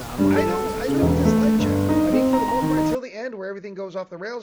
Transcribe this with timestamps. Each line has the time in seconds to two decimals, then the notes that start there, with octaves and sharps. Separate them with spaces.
0.18 G2
0.36 A4
0.88 C#3
1.02 E1
1.25 A3
1.59 G1
1.89 D#4
2.12 C4
2.33 A#5
2.48 A#5
2.62 D#3
2.77 D#4